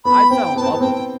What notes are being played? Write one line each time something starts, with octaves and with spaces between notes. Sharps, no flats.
B3 B5
C4 G5
B3 A5
C4
B3
C4 G5